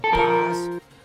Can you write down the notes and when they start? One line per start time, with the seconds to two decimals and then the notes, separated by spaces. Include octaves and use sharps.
0.04 A4
0.13 F3 A#4